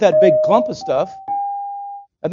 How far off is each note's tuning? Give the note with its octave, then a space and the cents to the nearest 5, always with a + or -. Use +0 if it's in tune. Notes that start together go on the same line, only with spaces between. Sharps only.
D#5 -10
G5 -20
G5 +45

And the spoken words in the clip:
that big clump of stuff. And